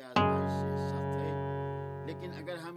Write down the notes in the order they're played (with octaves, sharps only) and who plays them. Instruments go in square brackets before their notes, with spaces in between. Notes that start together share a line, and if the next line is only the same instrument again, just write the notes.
[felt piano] F#2 [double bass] C#3 [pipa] G#3